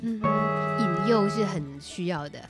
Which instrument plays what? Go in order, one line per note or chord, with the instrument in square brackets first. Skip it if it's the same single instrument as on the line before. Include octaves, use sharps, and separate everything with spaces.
[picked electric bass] D#3 G3 [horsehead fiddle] G#4 E5 [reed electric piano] C#5 C#6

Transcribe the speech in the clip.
嗯哼，引诱是很需要的。